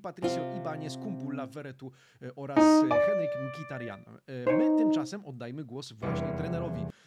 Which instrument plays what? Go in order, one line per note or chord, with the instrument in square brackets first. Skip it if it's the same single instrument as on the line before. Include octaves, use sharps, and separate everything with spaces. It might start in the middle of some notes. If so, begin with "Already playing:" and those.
[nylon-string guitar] C3 F4
[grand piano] D#4
D5
[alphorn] D#4 [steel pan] C5 C#5
[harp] F1 E2 G3 G4 E5